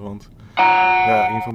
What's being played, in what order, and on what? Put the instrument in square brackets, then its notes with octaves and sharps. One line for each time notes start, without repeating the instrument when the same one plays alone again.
[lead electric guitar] F#5 A#5